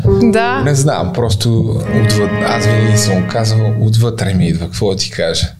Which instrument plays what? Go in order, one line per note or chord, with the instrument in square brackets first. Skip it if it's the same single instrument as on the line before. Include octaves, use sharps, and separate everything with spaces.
[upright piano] G3
[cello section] D2 G#2 G#3 A3 G#4 D#5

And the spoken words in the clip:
да. Не знам, просто отвъд, аз винаги съм казал, отвътре ми идва, какво ти кажа.